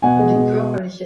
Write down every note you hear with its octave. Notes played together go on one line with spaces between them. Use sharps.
B2 F#5 G#5
G#3
B2
G#3